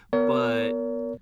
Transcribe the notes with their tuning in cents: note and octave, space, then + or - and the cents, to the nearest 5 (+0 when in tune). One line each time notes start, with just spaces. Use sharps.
B3 +0 A#4 -5 C#5 +40